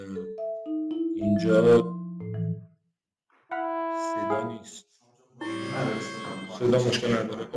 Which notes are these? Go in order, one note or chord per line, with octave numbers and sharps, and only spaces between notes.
A4
E5
D#4
E4
E5
F3
F6
C6
A2
E3
E4 F#5 B5 F6
G#4 F5
A2 G3 C4 E4 C5 C#5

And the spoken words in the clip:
اینجا صدا نیست. صدا مشکل نداره.